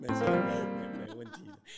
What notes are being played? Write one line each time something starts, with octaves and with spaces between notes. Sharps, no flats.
A2 C4
A#3
F3
G3